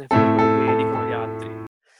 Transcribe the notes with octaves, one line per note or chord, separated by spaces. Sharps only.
A2 A3 C4 A4
A4
A4
A4